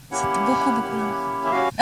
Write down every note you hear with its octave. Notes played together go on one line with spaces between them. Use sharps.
A#3 C#4 E4 G4 F#5
A#3 C#4 E4 G4
E5
C#4 F#4 F5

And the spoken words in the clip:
C'est beaucoup, beaucoup...